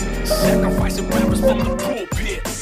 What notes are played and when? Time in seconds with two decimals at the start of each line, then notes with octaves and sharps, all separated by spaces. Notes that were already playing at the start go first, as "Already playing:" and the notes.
Already playing: B2 G3 A#3
0.30 D#5
0.40 F#2 C#3 F#3 A3 D5
1.09 G#2 D#3 F#3 A#3 C#5
1.43 C5
1.78 D5